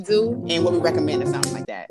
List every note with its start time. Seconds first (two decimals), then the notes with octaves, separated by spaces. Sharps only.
0.09 F3 A#3
0.25 A2
0.43 F3 A#3
0.59 A2 F#4
0.70 F4
0.76 A3 C4 F#4
0.92 A2 F#4
1.09 A3 C4 F#4
1.26 C#3 F4
1.42 F#3 C4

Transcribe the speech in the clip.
do, and what we recommend, or something like that.